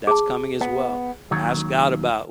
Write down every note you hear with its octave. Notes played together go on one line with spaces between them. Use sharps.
G#4 A5
B3
D#2 D#3 F#3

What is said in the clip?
That's coming as well. Ask God about